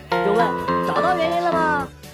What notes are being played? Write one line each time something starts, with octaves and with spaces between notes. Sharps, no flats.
F3 A#4
F2 B4
F2 C5
F2 D5
F3
F2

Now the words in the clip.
就问：“找到原因了吗？”